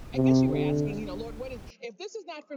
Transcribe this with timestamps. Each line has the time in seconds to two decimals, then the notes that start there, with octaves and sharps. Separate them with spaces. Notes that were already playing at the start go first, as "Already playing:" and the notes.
0.15 C3
0.49 D3